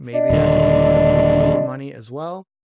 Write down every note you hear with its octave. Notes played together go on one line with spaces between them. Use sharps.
D4 D#5
D#1 D3